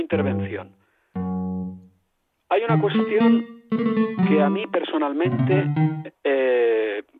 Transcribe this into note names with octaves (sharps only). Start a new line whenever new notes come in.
G2
F#2
D#3
A3
A#3
A3
A#3
A3
A3
F#3
G3
C3
A#2
C3
D3
D#3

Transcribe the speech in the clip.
intervención, hay una cuestión que a mí personalmente eh,